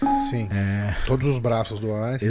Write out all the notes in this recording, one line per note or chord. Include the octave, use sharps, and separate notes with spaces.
C#4 G#5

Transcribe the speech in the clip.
Sim. É... Todos os braços do Einstein.